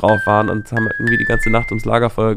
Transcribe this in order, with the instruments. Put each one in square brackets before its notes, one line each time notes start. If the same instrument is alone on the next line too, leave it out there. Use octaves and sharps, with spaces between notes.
[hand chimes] G6
G#6
A6
C7